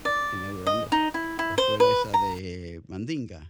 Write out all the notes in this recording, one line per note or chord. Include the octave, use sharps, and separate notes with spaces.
D5
D#5
D#4
E4
E4
C5
B4
A#5